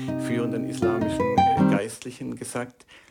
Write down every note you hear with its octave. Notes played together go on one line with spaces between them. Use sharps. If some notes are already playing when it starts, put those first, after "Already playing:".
Already playing: C3
D#4
F4
D#4
B4
G5
D#3 G3 C4